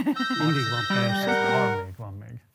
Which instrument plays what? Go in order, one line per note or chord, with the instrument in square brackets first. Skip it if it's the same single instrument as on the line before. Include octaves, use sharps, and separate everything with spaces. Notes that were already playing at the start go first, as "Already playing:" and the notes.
[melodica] E6 [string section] G6 A#6
[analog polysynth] G3
[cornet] A#4 [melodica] F#5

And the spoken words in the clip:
Mindig van, persze. Ez, van még, van még.